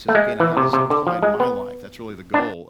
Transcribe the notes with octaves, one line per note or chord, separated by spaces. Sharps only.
A3
G#3
E3
C3
C3
D3
F3
G#3
B3
D4